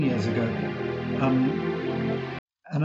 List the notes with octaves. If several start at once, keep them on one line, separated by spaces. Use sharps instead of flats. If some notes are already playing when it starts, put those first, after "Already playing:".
Already playing: F#2 D3 F3 G#3 F4 G4
E2 B2 G#3
F2 C3 E3 A3
E2 C3 E4 F#4